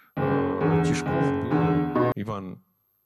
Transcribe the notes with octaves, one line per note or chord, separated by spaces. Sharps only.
F#1
E2 D3
F#1
E2 D3
B2